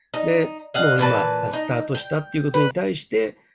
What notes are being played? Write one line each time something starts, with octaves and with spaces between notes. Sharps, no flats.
D#4
D#5 F5 F#5
A#2 E3 B4 A5
D#4
G5
B4